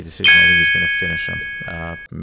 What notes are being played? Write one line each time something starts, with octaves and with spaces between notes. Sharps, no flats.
G#6 C#7 D#7 G7